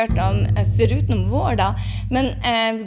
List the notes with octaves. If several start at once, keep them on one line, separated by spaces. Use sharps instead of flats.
A1 G2